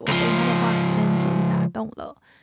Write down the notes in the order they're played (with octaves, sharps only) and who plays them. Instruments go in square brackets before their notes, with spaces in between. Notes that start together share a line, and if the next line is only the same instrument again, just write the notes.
[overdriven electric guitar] C#2 F3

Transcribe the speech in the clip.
我被她的话深深打动了。